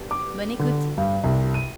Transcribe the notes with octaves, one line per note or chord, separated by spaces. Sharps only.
D6
D3
G2
C2
D#7